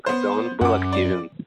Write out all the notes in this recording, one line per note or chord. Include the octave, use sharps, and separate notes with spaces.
B3 C5
F#2 C#4 F#5 D6
D5